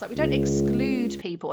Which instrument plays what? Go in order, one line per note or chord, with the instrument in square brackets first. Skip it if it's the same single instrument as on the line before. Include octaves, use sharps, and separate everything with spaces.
[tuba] C#2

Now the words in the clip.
Like we don't exclude people.